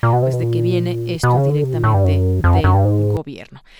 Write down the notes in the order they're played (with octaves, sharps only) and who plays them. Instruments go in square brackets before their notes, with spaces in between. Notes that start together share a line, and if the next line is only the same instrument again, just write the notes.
[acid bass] A#2
B2
C3
B2
A#2
B2
C#3
D3
C3
A#2
A2
G2
F#2
F2
F#2
F#2
G2
G#2